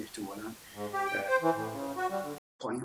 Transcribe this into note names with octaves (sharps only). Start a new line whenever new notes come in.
G#2
G4
G5
C5
E3
A2
C#3
F#4
G3
D3